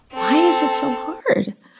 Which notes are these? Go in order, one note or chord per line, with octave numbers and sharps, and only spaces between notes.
C4 A4